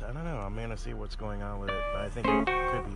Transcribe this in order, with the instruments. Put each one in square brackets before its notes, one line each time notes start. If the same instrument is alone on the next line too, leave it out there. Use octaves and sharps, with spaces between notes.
[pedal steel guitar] D5 D6
[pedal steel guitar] A3 C#4 [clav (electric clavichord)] G#4 C5
[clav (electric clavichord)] F#4 [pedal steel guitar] C5 G5 C#6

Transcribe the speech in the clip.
I don't know. I'm going to see what's going on with it, but I think it could be